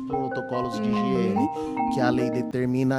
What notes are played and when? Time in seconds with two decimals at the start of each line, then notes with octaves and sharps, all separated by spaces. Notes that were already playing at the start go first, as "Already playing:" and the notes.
Already playing: C4
0.10 A#4 G5
0.31 C5
0.53 F5 C6
0.72 C5
0.93 F5 C6
1.15 A#4
1.36 G5 A#5
1.56 D#4 A#4
1.66 C4
1.77 A#3 G5 A#5
1.87 C4
1.99 D#4
2.19 A#4 D#5
2.33 A#3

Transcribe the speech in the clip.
protocolos de higiene que a lei determina